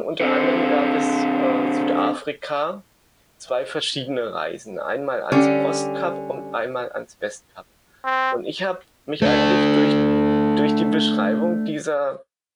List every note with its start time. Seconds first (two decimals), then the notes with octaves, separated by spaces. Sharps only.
0.21 D3 C4
5.32 D3 G3 C#4
8.05 C4
9.22 A3 D4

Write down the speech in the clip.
Unter anderem gab es äh, Südafrika, zwei verschiedene Reisen. Einmal ans Ostkap und einmal ans Westkap. Und ich habe mich eigentlich durch, durch die Beschreibung dieser,